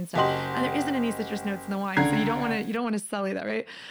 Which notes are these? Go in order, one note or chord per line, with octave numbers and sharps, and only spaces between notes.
F#1 F#4 G4 D#5 C6 F#7
C#2 D3 A#5 G#6 C7